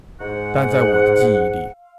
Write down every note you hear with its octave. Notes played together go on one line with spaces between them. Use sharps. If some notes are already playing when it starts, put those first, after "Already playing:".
G#2 F#5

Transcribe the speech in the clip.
但在我的记忆里，